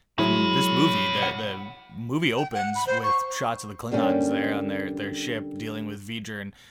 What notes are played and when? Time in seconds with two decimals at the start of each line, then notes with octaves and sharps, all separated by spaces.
0.19 F#3 G#3 E4 C#5 B5
1.23 F#5
2.37 G5
2.54 F#5
2.75 B5
2.87 C5
3.03 C#6
3.91 D3 G3 A#3 C#4